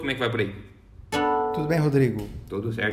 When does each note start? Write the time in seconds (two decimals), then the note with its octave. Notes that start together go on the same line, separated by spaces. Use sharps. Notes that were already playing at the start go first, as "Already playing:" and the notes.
1.12 B3 D4 A4